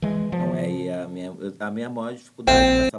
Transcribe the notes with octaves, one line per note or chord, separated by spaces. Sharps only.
E3 G#3
F3
A#1 C4 G5